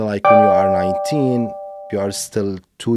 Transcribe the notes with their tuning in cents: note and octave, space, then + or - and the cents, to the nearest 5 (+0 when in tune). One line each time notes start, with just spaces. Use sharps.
D5 +0 G5 +0 D6 +0